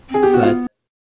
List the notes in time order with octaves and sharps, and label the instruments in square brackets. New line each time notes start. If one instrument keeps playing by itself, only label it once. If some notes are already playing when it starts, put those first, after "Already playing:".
[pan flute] C4
[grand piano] G#4
[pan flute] B3 [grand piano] G4
[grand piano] F#4
F4